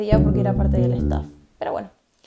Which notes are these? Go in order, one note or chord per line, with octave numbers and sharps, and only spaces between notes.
C#2 D3 F#3
B2
C#2
B2
D2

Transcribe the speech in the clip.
día porque era parte del staff. Pero bueno.